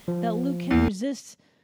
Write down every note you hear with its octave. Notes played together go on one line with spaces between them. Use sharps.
F3
E2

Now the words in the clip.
that Luke can resist